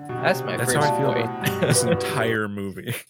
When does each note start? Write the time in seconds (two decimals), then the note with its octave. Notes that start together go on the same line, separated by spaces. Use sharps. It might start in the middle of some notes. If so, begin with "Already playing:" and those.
Already playing: D3
0.09 B2
0.18 C3
0.48 A2
0.75 B2
0.80 A2 G4 D5 F5 A5
1.10 A2
1.41 G2
1.72 F4 B4 F5 B5 D6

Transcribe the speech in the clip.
That's my That's first how I feel point. about this entire movie.